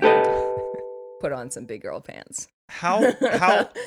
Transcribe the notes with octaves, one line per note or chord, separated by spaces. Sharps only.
G4 A4 B4 D#5